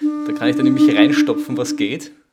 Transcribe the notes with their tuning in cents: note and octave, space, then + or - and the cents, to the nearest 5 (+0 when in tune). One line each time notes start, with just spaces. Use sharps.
D4 +30